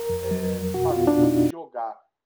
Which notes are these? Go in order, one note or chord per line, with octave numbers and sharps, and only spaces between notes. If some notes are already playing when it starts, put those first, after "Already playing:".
Already playing: A#4
F2
F#3
F2
B2 F#4
F4
B3
D4
B2
D#4